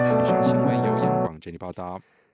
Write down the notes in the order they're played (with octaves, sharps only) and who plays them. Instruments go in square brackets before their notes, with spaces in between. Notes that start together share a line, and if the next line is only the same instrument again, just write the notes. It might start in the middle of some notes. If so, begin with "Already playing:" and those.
Already playing: [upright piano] B2 D5
A3
F#3
B2
B2
A3
F#3